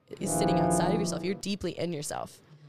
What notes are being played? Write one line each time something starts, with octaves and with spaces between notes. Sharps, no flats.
A#1 D#2 E3 F3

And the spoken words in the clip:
sitting outside of yourself. You're deeply in yourself